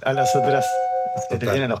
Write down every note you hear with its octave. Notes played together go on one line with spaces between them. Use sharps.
C5 F#5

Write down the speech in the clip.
a las otras se te Total. vienen los